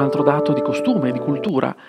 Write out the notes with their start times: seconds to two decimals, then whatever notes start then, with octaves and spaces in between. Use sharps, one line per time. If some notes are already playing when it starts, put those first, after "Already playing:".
Already playing: A2 G3 G4 A4
0.17 D4
1.10 B2 A3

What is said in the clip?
altro dato di costume, di cultura.